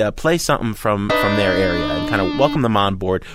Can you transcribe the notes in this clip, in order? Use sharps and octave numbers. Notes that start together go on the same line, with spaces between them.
D4 D#4 B4 D#5